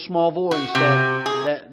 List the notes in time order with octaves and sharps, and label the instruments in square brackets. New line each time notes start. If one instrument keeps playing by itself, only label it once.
[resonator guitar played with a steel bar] F#4
C3
G#4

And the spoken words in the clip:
small voice that that,